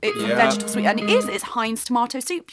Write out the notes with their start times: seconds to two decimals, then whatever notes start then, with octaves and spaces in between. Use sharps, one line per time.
0.07 G#4
0.19 G#3 A#4
0.46 G#3
0.74 G#3
1.02 G#3 G#4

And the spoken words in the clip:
It's Yeah. a vegetal sweet, and it is. It's Heinz tomato soup.